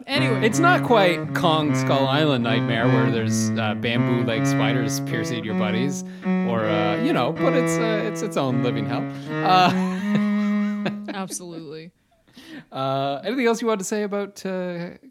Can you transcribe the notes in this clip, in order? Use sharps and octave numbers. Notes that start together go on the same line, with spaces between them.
C3
C#3
D#3
C#3
C3
C3
C3
C3
A2
C3
C#3
E3
F#3
F#3
E3
E3
C#3
C#3
D#3
F#3
G#3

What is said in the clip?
Anyway, it's not quite Kong Skull Island Nightmare where there's uh, bamboo leg spiders piercing your buddies, or uh, you know, but it's uh, it's its own living hell. Uh, absolutely. uh, anything else you want to say about uh,